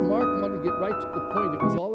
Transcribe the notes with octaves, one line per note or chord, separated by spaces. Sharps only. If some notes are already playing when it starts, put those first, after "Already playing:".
Already playing: D2 D3 F#3 B3
D#6
D#6
E6
D#6
D#6
D6
C3 E3 G#3 C#6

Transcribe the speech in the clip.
Mark wanted to get right to the point. It was all